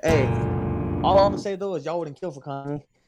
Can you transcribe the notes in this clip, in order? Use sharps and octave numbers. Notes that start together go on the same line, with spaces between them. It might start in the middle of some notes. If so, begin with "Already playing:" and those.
F1 C#2 F#2 A#2 D3